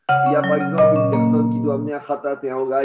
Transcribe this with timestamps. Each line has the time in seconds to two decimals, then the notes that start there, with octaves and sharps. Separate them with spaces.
0.09 C#3 F#5
0.26 C#4
0.44 F#3
0.61 C#3
0.78 A#2 D#5
0.96 C#4
1.13 A#3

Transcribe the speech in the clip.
il y a par exemple une personne qui doit amener un khatat et un oga,